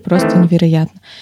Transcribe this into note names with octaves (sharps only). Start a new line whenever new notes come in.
D#3 E3 A3 C4